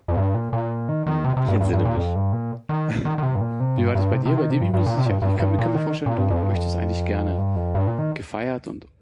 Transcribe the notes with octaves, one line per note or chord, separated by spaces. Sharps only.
F2
G2
A#2
A#2
D#3
D#3
C3
C3
G2
G2
G2
A#2
F2
G2
A#2
D#3
D#3
D#3
C3
G2
A#2
C3
G2
G2
C3
C3
D#3
C3
G2
G2
A#2
C3
A#2
G2
G2
G2
A#2
D#3
A#2
G2
F2
G2
F2
G2
F2
G2
A#2
D#3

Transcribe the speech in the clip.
Hm. Ich entsinne mich. Wie war das bei dir? Bei dir bin ich mir nicht so sicher. Ich könnte mir, könnte mir vorstellen, du möchtest eigentlich gerne gefeiert und